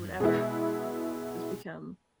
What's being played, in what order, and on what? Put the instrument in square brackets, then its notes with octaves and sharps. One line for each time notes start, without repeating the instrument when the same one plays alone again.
[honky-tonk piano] B2 G#3 B3 E4 [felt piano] G#4